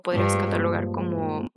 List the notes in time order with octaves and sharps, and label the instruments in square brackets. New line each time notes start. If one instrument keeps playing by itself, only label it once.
[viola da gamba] G2 [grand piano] F3
[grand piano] G#3
A#2
F3
G#3
A#2